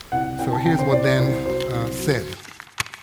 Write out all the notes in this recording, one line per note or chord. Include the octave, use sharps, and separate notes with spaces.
C2 F#5
C2 G5
A5
C3 G5
C5
C2 D5
C2 C5
F#3 C5
C2
F#3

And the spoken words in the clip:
So here's what Dan uh, said